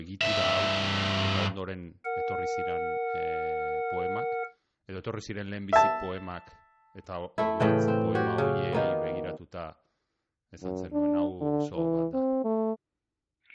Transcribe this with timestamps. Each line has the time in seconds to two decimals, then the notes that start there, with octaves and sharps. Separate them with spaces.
0.21 G2 E5
2.05 A#4 F#5
5.73 E5 A5
7.38 A3 E4
7.60 A2 C#3 E3 G5
7.88 C4
8.15 F#4 G4 C#5
8.38 C#3
8.73 D#3 A#3 B3
10.63 F#2
10.93 D4
11.41 D3
11.76 E3
12.14 C4
12.45 A3